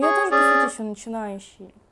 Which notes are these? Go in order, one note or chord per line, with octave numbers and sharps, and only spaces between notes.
G#4 C#5
C#4 G#4 D5